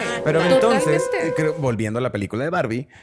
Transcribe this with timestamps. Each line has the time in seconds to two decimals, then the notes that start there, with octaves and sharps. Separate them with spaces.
0.06 C#2 F#2
0.39 C5
0.80 B4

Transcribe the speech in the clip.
Ah, Pero claro. entonces, creo, volviendo a la película de Barbie,